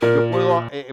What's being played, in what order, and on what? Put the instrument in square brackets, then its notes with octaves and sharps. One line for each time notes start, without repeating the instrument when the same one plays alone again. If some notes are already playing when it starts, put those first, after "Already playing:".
[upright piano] A#2 [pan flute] A#4
[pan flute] G4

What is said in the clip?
yo puedo eh,